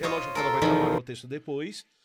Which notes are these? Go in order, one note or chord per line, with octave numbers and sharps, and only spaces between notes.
F4 C5 C#5 D#5
F4 A4 A#4
E2 D#3 F3 F4